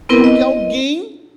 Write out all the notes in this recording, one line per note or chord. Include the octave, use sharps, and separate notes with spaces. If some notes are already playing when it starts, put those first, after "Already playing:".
B3 C4 E4 A#4 B4
D#5